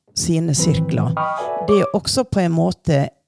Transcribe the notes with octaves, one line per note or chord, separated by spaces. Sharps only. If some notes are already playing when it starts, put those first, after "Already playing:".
G#2 D#3 E3 F#3 C4 B4
D#5 G5 B5 C#6 D#6 F6
F#4 A4 B4 D5 E5 G#5
C#5 D6